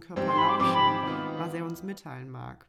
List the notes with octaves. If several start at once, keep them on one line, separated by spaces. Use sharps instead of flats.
G#2 F3 C4 G4 C5
C6
B5
D6
G#2 F3 C4 G4 C5 D6
B5
D#3 B3 F4